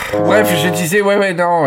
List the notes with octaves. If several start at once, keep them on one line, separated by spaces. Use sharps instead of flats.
G#2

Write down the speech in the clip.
bref, je disais, ouais, ouais, non.